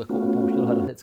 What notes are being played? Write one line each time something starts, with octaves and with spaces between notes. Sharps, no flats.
A3 B3 C#4 F4 F#4